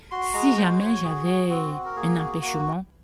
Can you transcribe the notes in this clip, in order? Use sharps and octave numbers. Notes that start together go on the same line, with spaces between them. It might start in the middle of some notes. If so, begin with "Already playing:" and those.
F#4 C6
G#3 A#5
F#4 C5
F#4 C#5
F#4 G#4
F#4
C4 F#4
F#4
A#4
A#3 G#4
F#4
A#3 F#4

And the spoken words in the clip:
si jamais j'avais un empêchement